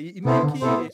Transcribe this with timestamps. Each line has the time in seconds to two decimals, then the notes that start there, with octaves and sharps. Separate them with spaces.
0.25 C3 B3 E4 A4 C5
0.43 D3
0.61 C3 B3 E4 A4 C5